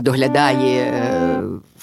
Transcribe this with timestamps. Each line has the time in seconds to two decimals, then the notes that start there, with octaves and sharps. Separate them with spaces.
0.22 D4
0.97 C4